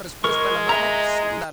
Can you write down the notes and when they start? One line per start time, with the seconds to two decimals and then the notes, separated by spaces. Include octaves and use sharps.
0.24 G#3 A#4 C#6
0.69 D#5 E5 A#5